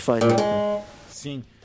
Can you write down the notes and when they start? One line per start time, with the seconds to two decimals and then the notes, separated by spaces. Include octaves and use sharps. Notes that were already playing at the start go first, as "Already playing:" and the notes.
0.21 A#2
0.29 G3
0.38 G#3